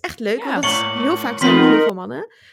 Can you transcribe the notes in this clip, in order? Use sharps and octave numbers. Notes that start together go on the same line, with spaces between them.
G#2 A#3 C#5 A5 C#7 F#7 G7
E2 B3 D#4 F4 A#4 C6 B6 F#7